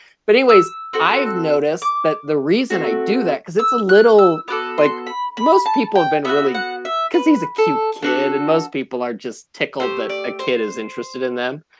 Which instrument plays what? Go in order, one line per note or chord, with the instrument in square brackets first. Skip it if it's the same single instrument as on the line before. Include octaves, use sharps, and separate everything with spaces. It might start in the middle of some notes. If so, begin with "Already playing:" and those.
[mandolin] E6
C4 F#4 A4
D6
A3 C4 F#4
E6
F#6
E6
B3 F#4 A4 D6
C6
B5
B5
A5
G5
B3 D4 F#4 E5
F#5
E5
B4
A4
D4 F#4 A4
A3 E4 G4 C5
D5
C5